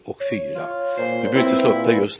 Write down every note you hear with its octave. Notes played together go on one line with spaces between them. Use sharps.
C#5
F4
A#2 C5
C4 E4 B4
A#2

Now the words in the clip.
och 4 du behöver inte slå upp det just